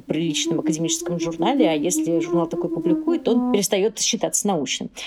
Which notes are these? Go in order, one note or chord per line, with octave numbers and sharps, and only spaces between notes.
C#4
D4
E4
D#4
E4
F4
E4
E4
D#4
D4
D#4
E4
F4
E4
F4
E4
E4
D#4
C4
B3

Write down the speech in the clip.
приличном академическом журнале, а если журнал такой публикует, он перестает считаться научным.